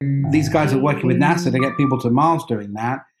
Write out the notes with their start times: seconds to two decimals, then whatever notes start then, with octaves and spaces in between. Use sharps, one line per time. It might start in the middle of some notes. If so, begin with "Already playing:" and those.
0.01 C#3
0.24 G#1
0.64 G3
1.04 F3
1.59 D6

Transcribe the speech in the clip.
these guys are working with NASA to get people to Mars doing that.